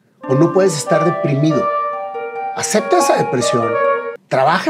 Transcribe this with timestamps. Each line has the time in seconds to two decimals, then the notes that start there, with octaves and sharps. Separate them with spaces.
0.23 D4 C5
0.45 D4
0.66 B4
0.87 G4 D5
1.08 E5
1.29 E5
1.50 A#4 D5
1.72 A#4
1.93 G5
2.14 A#4
2.35 G5
2.57 A#4
2.78 A#4 C#5
3.00 G#5
3.20 A#4
3.41 D5 D#5
3.62 A#4
3.73 C#5
3.84 A#4